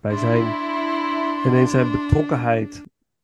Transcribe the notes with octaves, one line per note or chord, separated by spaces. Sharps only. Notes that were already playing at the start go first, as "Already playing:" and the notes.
D4 E4 C6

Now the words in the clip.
Bij zijn ineens zijn betrokkenheid